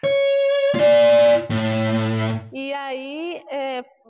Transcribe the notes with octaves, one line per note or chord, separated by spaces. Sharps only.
C#5
F4 D5
A2